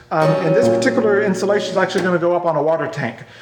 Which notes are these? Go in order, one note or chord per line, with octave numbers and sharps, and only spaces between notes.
F#3 G3 C#4
A#2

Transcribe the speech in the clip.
Um, and this particular installation is actually going to go up on a water tank.